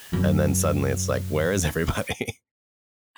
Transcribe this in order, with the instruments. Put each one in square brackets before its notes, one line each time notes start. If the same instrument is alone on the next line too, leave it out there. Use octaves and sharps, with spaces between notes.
[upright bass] F#2 C3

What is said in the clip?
and then suddenly it's like where is everybody